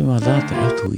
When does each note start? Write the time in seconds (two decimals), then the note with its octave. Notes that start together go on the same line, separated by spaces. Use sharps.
0.22 D4 D#4
0.34 D2 C7
0.51 A#3 E4 F4 G4
0.64 A#4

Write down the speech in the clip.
er man later av tog